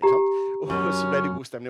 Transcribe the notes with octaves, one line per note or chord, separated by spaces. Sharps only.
G4 A#5
F#2 C#4